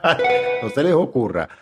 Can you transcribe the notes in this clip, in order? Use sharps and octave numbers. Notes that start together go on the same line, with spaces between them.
B4
F#5
B4